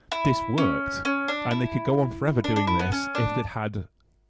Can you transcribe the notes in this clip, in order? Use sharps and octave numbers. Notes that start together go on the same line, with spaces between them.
E4
C#4
C#4
D4
E4
D4
D4
E4
B3
C#4
D4